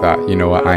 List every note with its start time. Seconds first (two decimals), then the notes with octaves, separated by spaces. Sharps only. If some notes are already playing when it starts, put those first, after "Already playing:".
Already playing: G#3 B3 E4
0.56 C#4 G#4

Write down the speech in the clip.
that, you know what, I